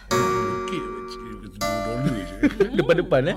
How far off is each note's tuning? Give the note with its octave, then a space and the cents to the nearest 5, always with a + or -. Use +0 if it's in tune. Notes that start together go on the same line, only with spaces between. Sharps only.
F#3 +0 A#3 +0 C#4 +0
D4 +10 F5 -45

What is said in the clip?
Oh, pelukit dua dolar je. Depan-depan eh.